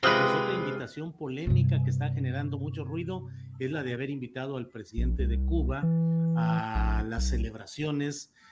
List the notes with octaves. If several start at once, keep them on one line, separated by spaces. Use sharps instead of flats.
C3 G#3 C4 F4 B4 D#6 F#6
G2 C3
A#1
C2
E3
A#1
B1